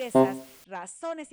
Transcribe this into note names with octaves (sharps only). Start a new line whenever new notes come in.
C3